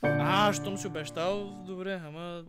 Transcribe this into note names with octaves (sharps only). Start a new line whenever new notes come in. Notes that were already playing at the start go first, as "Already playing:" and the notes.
A#2 D3 D5 G6 C#7